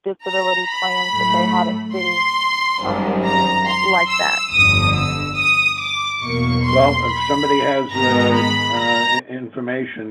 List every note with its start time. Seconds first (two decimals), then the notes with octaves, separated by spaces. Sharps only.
0.26 A#5
0.68 B5
1.11 A2 F#3 A3
1.96 C6
2.81 G#1 F#2 D#3 G3
3.24 A#5
3.66 C6
4.09 E6
4.51 G1 F2 D3 D#6
4.94 E6
5.37 D#6
5.79 D6
6.22 E2 B2 F#3 A#3 C#6
6.64 C6
7.06 B5
7.92 G#2 D#3 G#3 B3 A#5
8.35 B5
8.77 A#5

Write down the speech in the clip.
disability plans that they had at city, um, like that. Well, if somebody has uh, uh, information